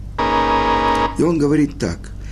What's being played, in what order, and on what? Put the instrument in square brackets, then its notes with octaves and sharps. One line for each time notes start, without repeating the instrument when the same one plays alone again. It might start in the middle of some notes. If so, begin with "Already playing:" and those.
[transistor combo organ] A#3 C#4 D#4 G#4 A#4 B4